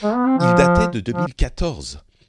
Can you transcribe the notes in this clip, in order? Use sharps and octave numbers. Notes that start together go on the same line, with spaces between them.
G#3
B3
C4
F3
F3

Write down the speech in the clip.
ils dataient de 2014.